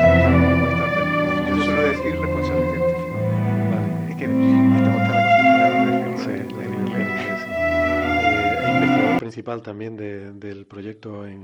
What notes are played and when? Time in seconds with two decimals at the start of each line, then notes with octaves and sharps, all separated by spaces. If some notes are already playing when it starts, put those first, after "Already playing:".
Already playing: F2 C3 E3 B3 E5
0.33 D5
0.89 E2 B2 G3 D4
1.44 D5
1.98 E2 D3 F3 B3 C5
3.08 A2 E3 G3 B3
4.18 A2 G3 C4
4.73 F5
5.28 B2 A3 C4
6.38 B2 G3 B3
6.92 E5
7.48 E2 B2 B3 D4 E5
8.03 F5
8.57 C3 F3 B3 D4 F5